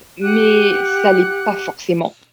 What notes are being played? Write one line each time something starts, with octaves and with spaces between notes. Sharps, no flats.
G4 F#5 F#6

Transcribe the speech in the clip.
mais ça l'est pas forcément.